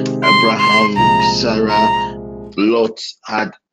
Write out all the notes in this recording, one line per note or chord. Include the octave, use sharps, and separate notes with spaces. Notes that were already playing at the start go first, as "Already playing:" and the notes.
Already playing: C3 D#3 G#3 C4 G4
C6
C6
C2 A#2 F3 G#3 A#5
A#5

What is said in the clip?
Abraham, Sarah, Lot had